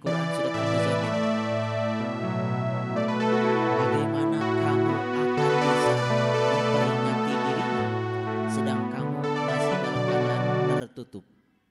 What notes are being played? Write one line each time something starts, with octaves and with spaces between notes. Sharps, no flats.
E3 D5
E3
A2 E5
D5
A2 B4
D5
A3 E5
D5
A3 E5
A2
A2
B2
F#3
B2
B2
A3 D5
B4
A3 A4
F#4
A3 E4
A2
A2
A2
A2 F#4
A2
B3
B3
D3 A4
B4
D3 D5
D5
B2 D5
D5
B4
A3
B4
A3 A4
B4
A4
B2
B3
B2
B2 F#4
B2
A2
A2
A3
A2
B3
D3
D3 A4
D5
D3 E5
D5
F#3 B4
D5
B2 D5
F#4
B2 F#4
B2